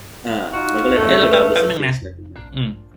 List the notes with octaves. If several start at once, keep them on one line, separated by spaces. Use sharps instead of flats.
D#4 F4 F#4
C#3 A3
B4 E6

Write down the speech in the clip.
อ่า มันก็เลยทำให้เอ๊ะเกิดความรู้สึกแล้วแป๊บนึงนะอืม